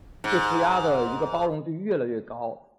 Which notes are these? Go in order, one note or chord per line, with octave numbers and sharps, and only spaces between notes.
G#2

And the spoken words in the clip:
对涂鸦的一个包容度越来越高。